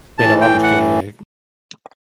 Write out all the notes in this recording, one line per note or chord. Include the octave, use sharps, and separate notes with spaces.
A2 E3 A5
G5
F#5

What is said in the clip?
Pero vamos, que.